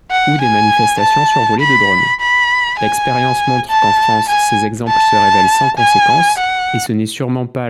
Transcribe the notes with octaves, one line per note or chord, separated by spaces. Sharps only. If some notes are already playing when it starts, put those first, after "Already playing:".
F#5
G#5
A5
B5
B5
G#5
A5
G#5
A5
G#5
F#5